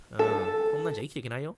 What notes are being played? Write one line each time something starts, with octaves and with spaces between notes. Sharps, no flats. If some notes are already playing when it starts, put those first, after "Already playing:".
A4